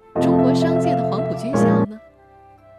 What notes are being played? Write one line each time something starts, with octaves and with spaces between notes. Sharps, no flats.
F2 C3 F3 A3 D#5
E5
E5
E5
F5
E5
A#2 F3 G#3 C#4 C#5